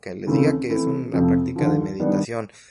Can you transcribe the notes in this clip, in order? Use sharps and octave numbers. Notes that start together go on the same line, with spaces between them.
D#2 C#3 E3 A3 C4
E3 A3 C4
F2 C3 F3 A3 C4
D#2 D3 F3
D#3 G3 B3 D4